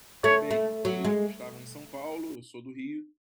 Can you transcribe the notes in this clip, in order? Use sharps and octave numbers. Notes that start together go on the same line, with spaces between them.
A3 C#5
A3
F#3
G#3